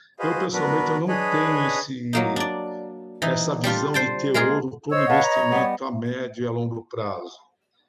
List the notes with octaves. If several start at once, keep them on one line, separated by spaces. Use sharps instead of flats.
F#4 G#4 B4 C5 D#5 F5
B3 D4 F#4 A#4 B4
D4 G#4 B4 C#5 D#5 B5
F#3 A#3 D#4
D4 D5
E3 D#4
G3 D4 F4 G4
C5 G5 A5
G#3 A#3 F4 G#4
C5 C#5 D#5 E6
B4 F5 F#5 A5
A#5
G3 B3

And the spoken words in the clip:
eu, pessoalmente, eu não tenho esse, essa visão de ter ouro como investimento a médio e a longo prazo.